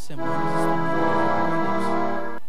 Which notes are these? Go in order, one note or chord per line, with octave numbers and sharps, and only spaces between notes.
E2 C#3 E3 G#3 E4
G#2 E3 G3 A#3
A#2 G3 A#3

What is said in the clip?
semanas estudando o livro de Apocalipse